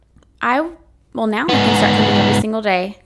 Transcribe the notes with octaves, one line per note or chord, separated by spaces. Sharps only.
G#2 B3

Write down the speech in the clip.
I, well, now I can start coming every single day.